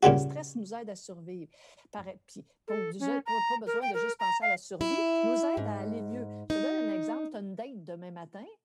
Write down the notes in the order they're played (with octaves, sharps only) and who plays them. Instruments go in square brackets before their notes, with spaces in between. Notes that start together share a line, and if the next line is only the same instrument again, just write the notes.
[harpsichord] A#2 C#3 G3 F#4
[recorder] A4
C#4
A#5
A#4
G5
A#4
A#5
F5
[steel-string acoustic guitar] E4
G#2
D#4